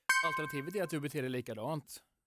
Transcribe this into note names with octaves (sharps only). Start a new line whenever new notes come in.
C6 G6 C#7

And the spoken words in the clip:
Alternativet är att du beter dig likadant.